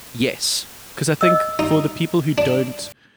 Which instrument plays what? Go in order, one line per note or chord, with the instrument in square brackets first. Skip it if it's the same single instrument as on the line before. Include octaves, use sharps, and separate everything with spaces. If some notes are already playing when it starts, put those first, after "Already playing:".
[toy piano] D#5 E6
[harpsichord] D#4
D4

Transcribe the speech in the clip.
Yes, Because I think for the people who don't